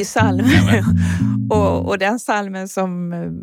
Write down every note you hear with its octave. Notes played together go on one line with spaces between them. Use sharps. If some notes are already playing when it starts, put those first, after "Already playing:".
G#2 F#3 C4
G#2 F#3 A#3 C#4
F#2 F3 A#3
A#2 G#3 C4
F#2 F3 C4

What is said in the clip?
I psalmer. Och, och, den salmen som,